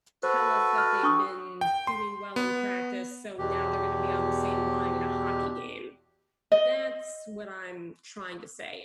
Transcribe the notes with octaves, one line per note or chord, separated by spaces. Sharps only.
F#4 A4 B4 C5
F6
D4 C#6 D#6
G5
C6
B3
E2 B2 G4
D#5